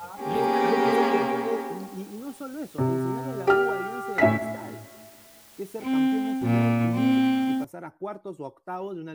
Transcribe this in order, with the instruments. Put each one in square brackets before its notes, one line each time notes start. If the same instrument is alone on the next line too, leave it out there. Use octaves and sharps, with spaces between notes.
[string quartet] A#3 B3 C#4 G4 G#4
[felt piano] C3
G4 F6
A2 E5 G#5 B6
[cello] C4
A#2
C4